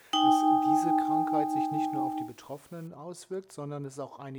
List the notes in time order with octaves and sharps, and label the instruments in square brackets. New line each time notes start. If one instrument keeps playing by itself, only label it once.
[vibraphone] D#4 G5 G#5